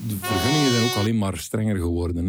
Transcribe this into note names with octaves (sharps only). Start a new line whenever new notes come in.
C3 F#3 F#4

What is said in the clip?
de vergunningen zijn ook alleen maar strenger geworden.